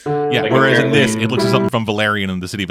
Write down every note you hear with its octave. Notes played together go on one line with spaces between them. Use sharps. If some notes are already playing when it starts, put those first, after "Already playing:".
D3
A3 E4
A2
G3 E4